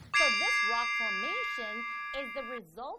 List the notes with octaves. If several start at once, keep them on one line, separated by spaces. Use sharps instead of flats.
D6 G#6 C7 D7 F7